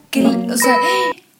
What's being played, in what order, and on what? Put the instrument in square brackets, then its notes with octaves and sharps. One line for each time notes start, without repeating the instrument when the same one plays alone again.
[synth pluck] F#3 A#3
[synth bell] B4 B5 A#6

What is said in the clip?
Que, O sea,